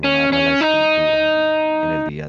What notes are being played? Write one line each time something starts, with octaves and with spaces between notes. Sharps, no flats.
C#4
C#4
D#4